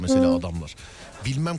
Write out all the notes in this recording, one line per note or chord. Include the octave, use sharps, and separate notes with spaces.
C4